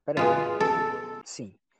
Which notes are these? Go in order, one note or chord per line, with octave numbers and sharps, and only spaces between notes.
B2 G#3 F4
A4